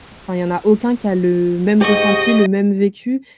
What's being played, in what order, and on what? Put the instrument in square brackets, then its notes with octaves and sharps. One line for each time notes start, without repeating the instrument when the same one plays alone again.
[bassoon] G#2 [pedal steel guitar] G4 C#6 [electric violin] D#5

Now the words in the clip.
enfin, il n'y en a aucun qui a le même ressenti, le même vécu.